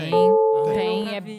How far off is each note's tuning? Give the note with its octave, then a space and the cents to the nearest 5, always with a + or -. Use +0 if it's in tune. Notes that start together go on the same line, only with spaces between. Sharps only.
A4 +5 C#5 -40 A5 -25